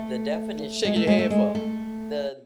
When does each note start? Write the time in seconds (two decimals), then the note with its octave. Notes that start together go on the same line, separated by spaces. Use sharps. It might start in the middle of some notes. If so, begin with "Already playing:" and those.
Already playing: A3
0.85 G#3
0.96 A3
1.07 G#3
1.19 A3
1.30 G#3
1.55 A3